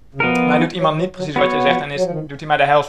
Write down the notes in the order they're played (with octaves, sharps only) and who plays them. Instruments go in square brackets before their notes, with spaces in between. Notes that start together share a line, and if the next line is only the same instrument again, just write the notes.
[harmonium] C#3
[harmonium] B2 [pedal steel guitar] F3 B3 D#4 A#4
[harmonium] D#3
F#3
F#3
F#3
[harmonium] F#3 [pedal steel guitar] B3 F#4 C#5
[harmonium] F3
F#3
F3
D#3